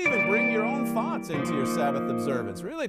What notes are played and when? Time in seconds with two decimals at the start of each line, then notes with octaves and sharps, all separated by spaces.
0.06 E3 G3 A#3 D5
1.34 F3 A#3 D#4